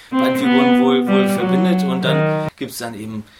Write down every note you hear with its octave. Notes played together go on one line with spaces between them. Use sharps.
C4
B3
G3
F#3
D#3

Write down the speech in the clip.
beiden Figuren wohl, wohl verbindet und dann gibt es dann eben